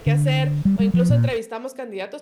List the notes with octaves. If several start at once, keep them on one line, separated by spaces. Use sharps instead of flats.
D3
G3
G3
F3
A#2